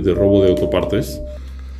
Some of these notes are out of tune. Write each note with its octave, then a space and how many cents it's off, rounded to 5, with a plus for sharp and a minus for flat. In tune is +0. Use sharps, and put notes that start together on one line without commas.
D5 +35